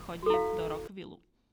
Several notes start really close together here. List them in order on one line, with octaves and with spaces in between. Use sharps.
F#4 A4 E4 F5